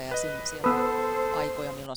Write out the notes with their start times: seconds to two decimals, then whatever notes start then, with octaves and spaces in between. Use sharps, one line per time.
0.11 B4 D#5
0.64 B3 A4 B4 C5 D#6 E6